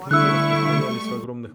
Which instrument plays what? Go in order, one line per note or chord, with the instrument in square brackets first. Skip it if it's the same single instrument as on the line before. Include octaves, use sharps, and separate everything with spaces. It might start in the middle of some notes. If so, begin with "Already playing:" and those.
[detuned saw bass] D3 [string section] G3 A3 C#6 [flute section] E4 [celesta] E6 F#6